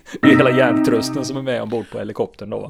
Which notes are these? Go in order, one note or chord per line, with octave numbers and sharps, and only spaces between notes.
C3 D#4 E6 A#6 B6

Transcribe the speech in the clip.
det är hela järntrusten som är med ombord på helikoptern då.